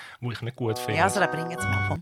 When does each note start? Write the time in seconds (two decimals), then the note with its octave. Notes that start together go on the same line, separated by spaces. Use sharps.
0.59 B2
1.17 D#4
1.58 B1 G2 F#5 C#6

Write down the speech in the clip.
wo ich nicht gut finde. Ja, also dann bring jetzt mal, komm.